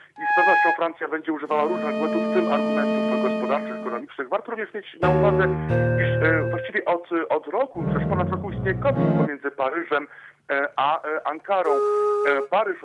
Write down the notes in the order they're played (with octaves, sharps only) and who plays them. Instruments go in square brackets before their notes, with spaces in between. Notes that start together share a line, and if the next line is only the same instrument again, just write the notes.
[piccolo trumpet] G#5
[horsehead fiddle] A3 D#5
[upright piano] D#2 [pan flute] F#4 [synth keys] C#5
[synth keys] A#2 [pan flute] C5
[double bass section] C#2 D#3 F3 G3 A3
F#2
B1 G#2
D#3 F3 G#3 A3 C4 C#4
[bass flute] G#4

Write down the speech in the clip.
I z pewnością Francja będzie używała różnych argumentów, w tym argumentów gospodarczych, ekonomicznych. Warto również mieć na uwadze, iż właściwie od od roku, czy ponad roku istnieje konflikt pomiędzy Paryżem e, a e, Ankarą. E, Paryż